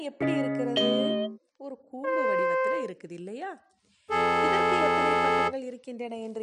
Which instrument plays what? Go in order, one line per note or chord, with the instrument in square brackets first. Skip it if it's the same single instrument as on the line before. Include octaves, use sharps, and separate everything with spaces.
[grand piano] C#3 [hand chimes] D#5 B6 C#7
[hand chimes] A3 G4 [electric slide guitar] D#5
[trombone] C5
[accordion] F2 G#4 A4